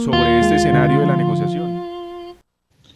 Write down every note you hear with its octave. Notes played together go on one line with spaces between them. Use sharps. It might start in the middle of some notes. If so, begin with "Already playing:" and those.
Already playing: A#3
D#2 F4
G#3
D3
F3